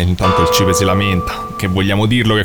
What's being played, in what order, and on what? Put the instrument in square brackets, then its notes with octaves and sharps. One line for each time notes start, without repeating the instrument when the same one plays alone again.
[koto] A3 B3 F5 [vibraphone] D6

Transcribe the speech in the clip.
e intanto il cipe si lamenta. Che vogliamo dirlo che